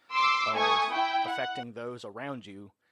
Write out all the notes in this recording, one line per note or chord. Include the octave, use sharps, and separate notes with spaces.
C6 D6 E6
A3 G#5 C#6 D#6
E4 G5
F#5